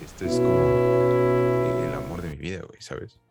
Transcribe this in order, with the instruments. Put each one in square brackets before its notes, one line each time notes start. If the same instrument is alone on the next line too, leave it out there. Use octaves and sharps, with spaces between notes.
[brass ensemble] B2 C#4 E4